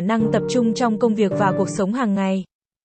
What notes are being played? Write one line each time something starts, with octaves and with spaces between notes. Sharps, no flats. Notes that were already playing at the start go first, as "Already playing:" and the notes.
D3 F#3 D4 A#4
G3
A#2 D3 E3 D4 G4 D5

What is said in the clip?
năng tập trung trong công việc và cuộc sống hàng ngày.